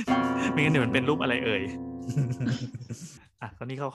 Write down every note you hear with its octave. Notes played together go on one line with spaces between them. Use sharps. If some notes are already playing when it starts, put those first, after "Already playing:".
F2 B2 C#5 F5 G5